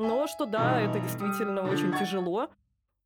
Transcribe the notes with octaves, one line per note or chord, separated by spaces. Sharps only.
E5 G#5
G2 B2 E3 D#4 A4
G3 D#6
D3 F3 D4
F#5 C#6 G#6 A6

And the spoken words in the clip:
Но что да, это действительно очень тяжело.